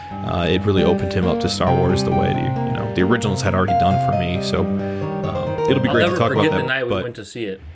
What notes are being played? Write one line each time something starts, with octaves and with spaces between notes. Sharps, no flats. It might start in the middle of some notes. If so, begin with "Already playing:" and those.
Already playing: G#5
G2
G2
G2
G3
G3
A#3
G2
C3 G5
G3 G#5
C3 G5
C3
A#3
G3
A#3
C3
A#3
C3 F5
C3 F5
C3 D#5
G3
G2
G3
D#3 C#5
D#3 C#5
C5
D#3
A#4
G2 C5
G2 D#5
C#5
G2
C5
D#3 A#4